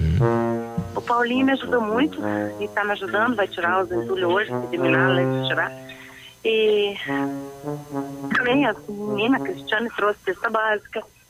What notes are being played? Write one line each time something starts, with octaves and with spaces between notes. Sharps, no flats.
A#2
G#2
F2
F#2
G#2
A2
A2
A#2
A#2
B2
C3
C#3
D3
C#3
C#3
D3
C3
C#3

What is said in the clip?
O Paulinho me ajudou muito e está me ajudando. Vai tirar os entulhos hoje, se terminar, leve tirar. E também a menina, a Cristiane, trouxe cesta básica.